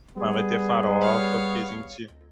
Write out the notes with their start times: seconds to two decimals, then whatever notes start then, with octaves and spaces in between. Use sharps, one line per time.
0.17 G3 B3 G#4
1.01 C#5 F5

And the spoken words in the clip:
mas vai ter farofa, porque a gente